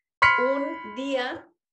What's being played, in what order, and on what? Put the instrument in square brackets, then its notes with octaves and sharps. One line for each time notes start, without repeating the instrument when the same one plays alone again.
[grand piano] B5 C6 F6 B6 C#7